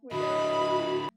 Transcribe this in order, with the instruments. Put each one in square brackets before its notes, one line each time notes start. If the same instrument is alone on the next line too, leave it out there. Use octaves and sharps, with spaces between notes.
[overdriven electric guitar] D3 E4 [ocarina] F#4 [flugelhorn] D#5 [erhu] B5